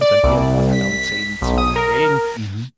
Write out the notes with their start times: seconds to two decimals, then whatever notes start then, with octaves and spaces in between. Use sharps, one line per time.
0.01 D5
0.23 C2
0.73 B6
1.41 B1
1.57 D#6
1.76 A#4